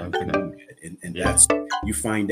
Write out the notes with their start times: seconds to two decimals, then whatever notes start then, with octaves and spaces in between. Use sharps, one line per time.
0.13 F#4 A4 G5
0.34 D4 G4 D5 D#5
1.24 C#2 A2 C4 G5 D6
1.50 D4 A4 B4 C#5 E5
1.70 F#5 G5 B5 C6 F#6 G#6
1.83 D2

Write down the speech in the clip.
and Confidant. And, and Yeah. that's you find